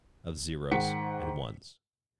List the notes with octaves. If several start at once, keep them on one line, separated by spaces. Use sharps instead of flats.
G#2 D#3 F#5 B6 C#7